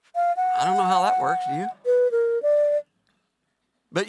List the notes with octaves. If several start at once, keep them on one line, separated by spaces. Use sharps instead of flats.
F5
F#5
B4
A#4
D5